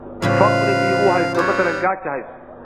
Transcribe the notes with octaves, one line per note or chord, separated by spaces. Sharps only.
A2 C#3 F3 G3 B4 F5
G3 B3 C5 C#5